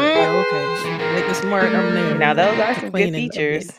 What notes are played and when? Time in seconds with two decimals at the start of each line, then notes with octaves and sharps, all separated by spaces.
0.15 G#4 B4 C5 G5
0.85 E3
0.99 D#3 C4 A#4
1.61 G3 A3 A4 G#6
2.43 C4 D#4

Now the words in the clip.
Mm. Like, okay, you make it smart. I'm there. Now, those are some good cleaning, I'm getting features.